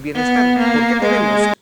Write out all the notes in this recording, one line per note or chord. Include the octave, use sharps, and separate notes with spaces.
B3
A#3
G#3